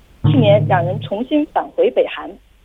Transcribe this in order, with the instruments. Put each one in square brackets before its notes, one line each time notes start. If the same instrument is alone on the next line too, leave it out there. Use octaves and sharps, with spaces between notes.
[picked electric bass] A2 D3 D#3